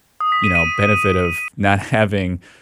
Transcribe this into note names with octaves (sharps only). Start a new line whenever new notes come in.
D#6
B6
D#7
D#7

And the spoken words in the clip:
you know, benefit of not having,